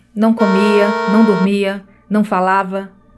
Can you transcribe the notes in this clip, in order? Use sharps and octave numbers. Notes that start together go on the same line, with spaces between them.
A3 A#4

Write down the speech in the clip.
Não comia, não dormia, não falava.